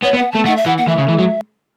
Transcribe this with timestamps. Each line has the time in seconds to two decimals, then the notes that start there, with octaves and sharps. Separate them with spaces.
0.03 B3 C#5
0.14 B3
0.18 F#5
0.32 A3 A5
0.45 A3 F#5
0.57 E5
0.66 E3 F#5
0.78 F#5
0.88 E3 E5
0.99 C#3
1.09 E3
1.19 F#3